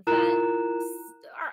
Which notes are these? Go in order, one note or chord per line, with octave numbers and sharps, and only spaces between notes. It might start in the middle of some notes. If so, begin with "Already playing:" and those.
E4 F4 A#4 A#5 F#6 E7